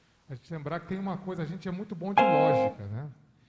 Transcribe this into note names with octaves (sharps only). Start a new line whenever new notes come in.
C4 A#4 C5 F5 G#5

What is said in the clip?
a gente lembrar que tem uma coisa, a gente é muito bom de lógica, né?